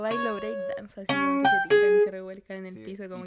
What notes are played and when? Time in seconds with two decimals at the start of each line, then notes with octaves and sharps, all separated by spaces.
0.11 C#5
1.09 C#4
1.45 G5
1.70 G#4